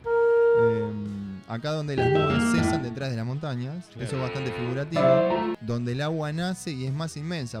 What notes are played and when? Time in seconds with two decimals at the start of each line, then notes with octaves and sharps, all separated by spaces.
0.06 A#4
1.98 G4
2.15 E5
2.30 A#3
2.58 A2
4.10 F4 A4
4.96 F#3 E4 C5 D5 E5
5.30 A3 F4 A#5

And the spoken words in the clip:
em, acá donde las nubes cesan detrás de las montañas, Claro. eso es bastante figurativo, donde el agua nace y es más inmensa.